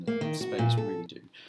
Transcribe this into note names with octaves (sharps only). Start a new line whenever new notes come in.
A#3
D#3
F#4
A#2
A4